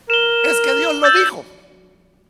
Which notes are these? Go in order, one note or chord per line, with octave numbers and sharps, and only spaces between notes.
A#4 E7 G7
E6 G6 A6